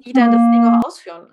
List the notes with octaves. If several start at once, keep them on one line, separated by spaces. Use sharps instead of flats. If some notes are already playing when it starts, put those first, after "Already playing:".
C4
A#3